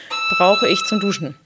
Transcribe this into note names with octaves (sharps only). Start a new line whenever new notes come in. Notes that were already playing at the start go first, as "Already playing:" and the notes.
E6